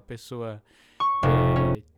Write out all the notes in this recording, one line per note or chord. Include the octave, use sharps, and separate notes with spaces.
C#6
F1
C#4